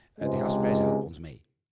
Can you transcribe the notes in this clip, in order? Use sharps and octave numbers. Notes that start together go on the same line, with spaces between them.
C#2 G#2 C3 G#3